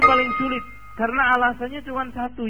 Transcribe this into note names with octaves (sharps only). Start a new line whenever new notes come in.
D#6 C7